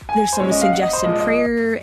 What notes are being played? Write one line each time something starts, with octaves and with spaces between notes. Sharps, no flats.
G#5
C5
A#2 G#3 C#4 C#5
D#5
F5
F#5
D#5
C5
A#2 F3 G#3 D#5
D#5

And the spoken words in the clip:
There's some suggested prayer